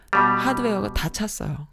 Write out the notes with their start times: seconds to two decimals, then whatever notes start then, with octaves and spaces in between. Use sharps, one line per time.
0.13 B2 G3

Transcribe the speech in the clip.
하드웨어가 다 찼어요.